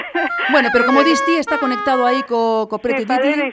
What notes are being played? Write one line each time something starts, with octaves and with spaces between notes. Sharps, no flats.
G5
F5
G5
G#5
G#5
F5
C#5
A#4
G#4
C#5
C#5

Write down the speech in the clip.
Bueno, pero como dis ti, está conectado aí co, co Preti sí, Titi.